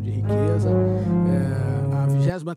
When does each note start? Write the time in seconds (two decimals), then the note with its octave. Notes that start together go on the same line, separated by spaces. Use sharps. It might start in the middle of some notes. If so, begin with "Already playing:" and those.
Already playing: G#1 G#2
0.27 G#3
0.67 F#3
1.07 F3
1.47 C#3